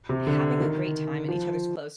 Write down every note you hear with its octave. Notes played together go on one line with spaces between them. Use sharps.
C3
D3
D#3
F3